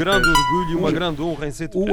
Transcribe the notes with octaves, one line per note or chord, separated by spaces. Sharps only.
F#6
F6
B5